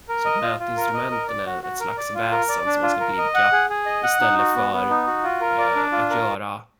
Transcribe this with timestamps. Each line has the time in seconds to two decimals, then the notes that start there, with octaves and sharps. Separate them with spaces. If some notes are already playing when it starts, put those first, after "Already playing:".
0.09 A#4
0.25 D#5
0.43 F4
0.60 F4
0.77 A#4
0.94 D#5
1.11 A#4
1.28 D5
1.46 F#4
1.63 F#4
1.80 A#4
1.98 D5
2.15 F4
2.32 A#4
2.49 D5
2.66 D4
2.83 F4
3.00 A#4
3.18 D#5
3.35 F#5
3.52 G#4
3.70 G#4
3.86 D#5
4.03 F#5
4.20 D#4
4.38 F#4
4.55 B3
4.73 B3
4.90 D#4
5.07 F#4
5.24 F4
5.41 A#4
5.58 D5
5.76 D4
5.92 F4
6.10 A#4